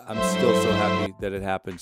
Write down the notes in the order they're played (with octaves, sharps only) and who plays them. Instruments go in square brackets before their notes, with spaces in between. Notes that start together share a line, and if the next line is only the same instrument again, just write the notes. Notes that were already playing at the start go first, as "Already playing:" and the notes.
[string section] G2 F#3 A3 E4 C5 E5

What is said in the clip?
I'm still so happy that it happened.